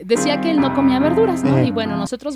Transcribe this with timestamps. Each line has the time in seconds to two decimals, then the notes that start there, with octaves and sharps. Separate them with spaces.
0.15 D#3 G3 C4 F4 G#4
0.58 F2 C3 G3
1.00 C3 F3 C4 D#4 G#4
1.43 G2 F3 C4
1.85 C3 F3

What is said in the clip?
decía que él no comía verduras, ¿no? Y bueno, nosotros